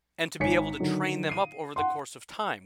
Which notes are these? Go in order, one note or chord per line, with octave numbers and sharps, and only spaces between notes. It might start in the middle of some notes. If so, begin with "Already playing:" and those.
G#1 C#5 G#5 B6 C#7
D3 D#3 F#3
C7 D#7
F#5 C6